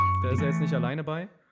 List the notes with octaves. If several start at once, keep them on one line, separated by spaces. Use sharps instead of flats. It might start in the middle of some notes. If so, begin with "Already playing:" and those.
Already playing: F#2 C#6
E3 A3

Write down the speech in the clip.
Da ist er jetzt nicht alleine bei.